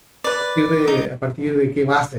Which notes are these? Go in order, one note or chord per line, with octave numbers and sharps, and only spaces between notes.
B4 D5
D#4